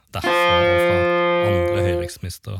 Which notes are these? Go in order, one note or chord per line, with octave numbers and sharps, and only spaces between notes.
F4 C5